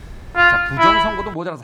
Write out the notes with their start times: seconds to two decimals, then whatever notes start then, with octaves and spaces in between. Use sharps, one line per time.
0.36 F4
0.78 E4